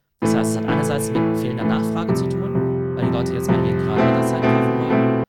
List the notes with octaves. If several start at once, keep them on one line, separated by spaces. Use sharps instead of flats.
A2 E3 A3
A2 E3 A3
A2 E3 A3
A2 E3 A3
F2 C3 G3
F2 C3 G3
F2 C3 G3
F2 C3 G3
B2 A3 C4 E4
B2 A3 C4 E4
B2 A3 C4 E4